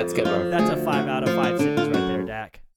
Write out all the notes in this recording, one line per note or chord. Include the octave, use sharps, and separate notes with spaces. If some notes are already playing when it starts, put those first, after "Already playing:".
Already playing: F2
F3 F4
D2 G#4
D2 F#4
F3 F4
F4
D3 D4
F4
F#2 F#4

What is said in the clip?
that's a good one. That's a five out of five sentence right there, Dak.